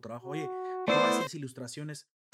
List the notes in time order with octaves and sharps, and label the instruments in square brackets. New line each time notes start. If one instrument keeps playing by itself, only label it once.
[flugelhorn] F#4
[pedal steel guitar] A3 E4 C6 [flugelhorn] B3 [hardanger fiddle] C5 [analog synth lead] D5